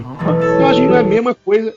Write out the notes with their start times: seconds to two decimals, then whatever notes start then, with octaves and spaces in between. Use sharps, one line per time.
0.19 E1 E3 A3
0.39 A3 A4 C#5